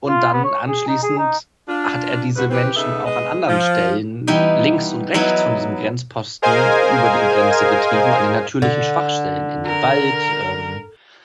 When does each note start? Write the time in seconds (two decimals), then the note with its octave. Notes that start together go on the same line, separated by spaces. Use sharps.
0.07 F4
0.33 B3
0.44 C#5
0.68 G#4
0.88 D#4
1.03 G#4
1.18 D#4
1.69 D4 F4
2.35 E2 G2 F#4 B4
2.50 E3 C4 G4 B4
2.75 C#3 B3 D#4 A4 E5
3.04 G#3 B3 D#5
3.47 F3
4.27 E3 G3 B3 D#4
5.14 F#3 B3 D#4 E4
6.42 G#4 A#4 C5 D#5 F5 G#5
8.62 D3
9.66 A#4